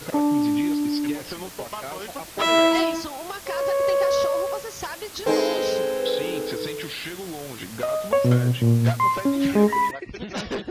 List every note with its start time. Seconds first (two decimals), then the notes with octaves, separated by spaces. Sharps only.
0.14 D4
2.39 E4 E5
3.47 C#5
5.26 G#3 C4 D#4 A4 B4
7.83 D#5
8.13 C#5
8.24 B2
8.62 A#2
9.00 C6
9.25 C#4
9.55 G#3
9.73 B5